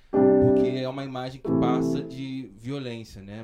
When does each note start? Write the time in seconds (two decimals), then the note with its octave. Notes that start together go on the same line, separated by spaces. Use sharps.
0.13 C3 G3 D4 G4
1.45 C3 E3 A3